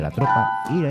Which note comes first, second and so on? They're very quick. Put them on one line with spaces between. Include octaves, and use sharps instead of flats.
F5 B5 G5 A5 F#6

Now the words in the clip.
la tropa y la